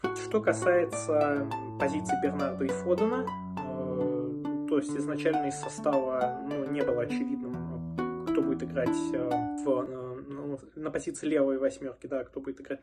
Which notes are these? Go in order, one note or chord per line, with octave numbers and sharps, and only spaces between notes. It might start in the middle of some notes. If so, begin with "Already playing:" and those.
A2 F#4
A2
F#4
A2 D5
E5
A2
A5
F#2 A5
F#5
F#2
D5
F#2 B4
A4
F#2
B5
D3 A5
D4
D4
D3
D4 F#5
A5
A3
A5
A3 F#5
D5
D3
B4
B3
E2
B3 F#4
E4
E2
D4 E4
D4 F#5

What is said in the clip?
Что касается позиций Бернарда и Фодена, то есть изначально из состава ну, не было очевидным, кто будет играть э, в, э, ну, на позиции левой восьмерки, да, кто будет играть